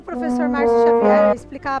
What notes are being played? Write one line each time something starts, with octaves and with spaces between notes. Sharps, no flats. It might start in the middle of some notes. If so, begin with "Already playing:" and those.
B3
A#3
G#3